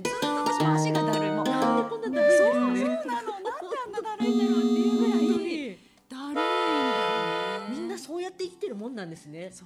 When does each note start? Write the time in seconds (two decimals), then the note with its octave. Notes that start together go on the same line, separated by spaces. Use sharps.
0.05 B4
0.22 D4
0.46 A#5
0.60 D#3
0.95 D#4
1.13 F#5
1.45 C4
1.62 A#3
2.15 D5
2.56 B3
4.20 A#3 B3 G#4
6.36 A4 B4 D#5 F5